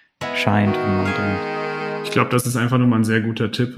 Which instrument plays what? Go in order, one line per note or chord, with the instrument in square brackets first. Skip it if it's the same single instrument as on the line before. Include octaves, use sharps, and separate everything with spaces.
[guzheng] G#3 B3 E4
[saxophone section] D#3 [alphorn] F#4
[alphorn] G#3 [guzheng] F5 G#5
[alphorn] G#3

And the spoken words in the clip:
scheint, wie man denkt. Ich glaube, das ist einfach nochmal ein sehr guter Tipp.